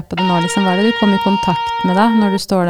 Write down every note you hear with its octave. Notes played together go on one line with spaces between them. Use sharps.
A#4 A#5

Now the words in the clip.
på det nå, liksom, hva er det du kom i kontakt med da, når du står